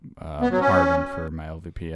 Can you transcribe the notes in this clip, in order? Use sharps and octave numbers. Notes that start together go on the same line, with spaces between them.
B3
F#3
C#4